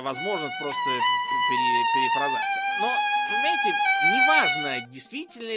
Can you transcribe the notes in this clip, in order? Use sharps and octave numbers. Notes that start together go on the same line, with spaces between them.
F#5
B5
B5
B5
A#5
A5
G5
G#5
G#5
G5
F#5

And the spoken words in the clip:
возможно, просто пере, перефразация. Но, понимаете, неважно, действительно